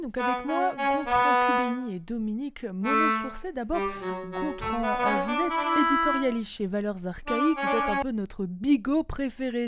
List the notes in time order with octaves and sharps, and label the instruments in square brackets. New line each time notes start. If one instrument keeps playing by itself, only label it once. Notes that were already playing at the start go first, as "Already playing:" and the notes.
[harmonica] B3
C#4
C#4
B3
A3
G3
F#3
F#3
A3
B3
B3
C#4
D4
E4
D4
E4
D4
C#4
D4
C#4
C#4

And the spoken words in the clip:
Donc avec moi, Gontran Cubeni et Dominique Monosourcé. D'abord, Gontran, euh, vous êtes éditorialiste chez Valeurs Archaïques, vous êtes un peu notre bigot préféré